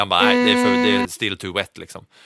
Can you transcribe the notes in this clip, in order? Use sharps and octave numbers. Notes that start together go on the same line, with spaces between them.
B3